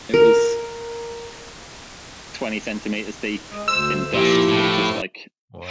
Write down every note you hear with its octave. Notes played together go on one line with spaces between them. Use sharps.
A#4
G#3 D#5
D2 C5 E6
A#2 F3 E4 G4
A2